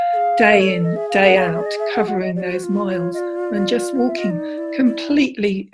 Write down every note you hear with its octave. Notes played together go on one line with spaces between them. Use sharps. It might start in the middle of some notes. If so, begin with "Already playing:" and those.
Already playing: F5
A4
G#4
A4
C#5
D5
D#5
G#4 E5
F5
F#5
F5
E5
D5
D#5
E5
F#5
F#4 F#5
D#5
F#4 G4 D5
C5
F4
C#5
D#5
D5
E5
D#5
D#4 D5
E4
E4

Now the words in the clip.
day in, day out, covering those miles, and just walking completely